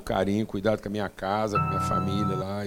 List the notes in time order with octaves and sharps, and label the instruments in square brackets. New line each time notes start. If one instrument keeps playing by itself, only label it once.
[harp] F#2 C3 D#3 [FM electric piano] E6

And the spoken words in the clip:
carinho, cuidado com a minha casa, com a minha família lá